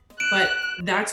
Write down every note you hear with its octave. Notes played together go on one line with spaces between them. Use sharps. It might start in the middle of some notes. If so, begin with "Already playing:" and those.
F#6 D7 E7